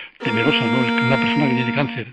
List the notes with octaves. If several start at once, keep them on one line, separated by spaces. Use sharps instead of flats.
A#3 F5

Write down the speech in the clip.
temerosa, ¿no? Una persona que tiene cáncer,